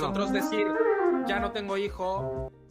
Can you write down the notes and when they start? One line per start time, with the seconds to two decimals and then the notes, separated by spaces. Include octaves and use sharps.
0.06 G3
0.23 C4
0.41 D#4
0.76 A#4
0.88 G4
1.00 F4
1.11 C4
1.23 A#3
1.35 A#3
2.17 C3
2.29 C3